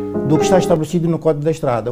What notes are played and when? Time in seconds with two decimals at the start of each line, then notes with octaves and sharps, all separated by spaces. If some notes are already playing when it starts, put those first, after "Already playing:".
Already playing: G2 G#4
0.13 F3 G#3
0.35 G#4
0.39 G2 G4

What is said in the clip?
do que está estabelecido no Código da Estrada.